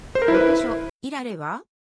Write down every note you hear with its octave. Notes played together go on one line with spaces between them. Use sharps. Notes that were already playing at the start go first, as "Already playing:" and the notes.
C5
A#4
E4
B4
E4